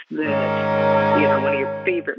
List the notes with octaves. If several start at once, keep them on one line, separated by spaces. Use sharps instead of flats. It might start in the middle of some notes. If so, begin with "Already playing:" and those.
G#2 D#3 C#4 A#4 C#5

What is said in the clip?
that, you know, one of your favorite